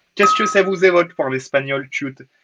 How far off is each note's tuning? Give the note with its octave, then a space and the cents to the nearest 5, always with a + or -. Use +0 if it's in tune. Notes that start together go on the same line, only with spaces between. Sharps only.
D#6 +40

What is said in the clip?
Qu'est-ce que ça vous évoque pour l'espagnol cute?